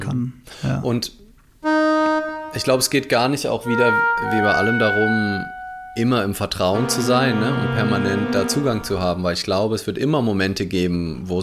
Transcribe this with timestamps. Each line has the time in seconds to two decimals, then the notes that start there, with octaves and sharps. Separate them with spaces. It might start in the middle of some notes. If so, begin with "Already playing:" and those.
1.64 D#4
3.65 A#4
4.26 F#5
6.74 C3 A#3 B3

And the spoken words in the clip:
kann. Ja. Und ich glaube, es geht gar nicht auch wieder wie bei allem darum, immer im Vertrauen zu sein ne? und permanent da Zugang zu haben, weil ich glaube, es wird immer Momente geben, wo